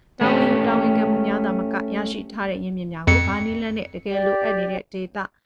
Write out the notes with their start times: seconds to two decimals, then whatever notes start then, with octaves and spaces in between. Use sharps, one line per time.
0.21 A3 C#4 G4
3.07 F2 C#7
4.12 G4 D5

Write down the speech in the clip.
တာဝန်ယူတာဝန်ခံမှုများသာမကရရှိထားတဲ့ရင်းမြစ်များကိုဘာနီလန်နဲ့တကယ်လိုအပ်နေတဲ့ data